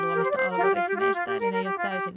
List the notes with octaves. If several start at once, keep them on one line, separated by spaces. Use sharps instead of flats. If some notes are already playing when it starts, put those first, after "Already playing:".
Already playing: G4
A#4
C5
D5
C5
A#4
F4
G4
F4
G4
F4
G4
F4
G4
A#4
A#4
G4
F4
G4